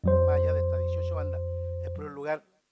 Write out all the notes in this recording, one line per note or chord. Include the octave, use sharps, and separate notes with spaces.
F2 F#3 C5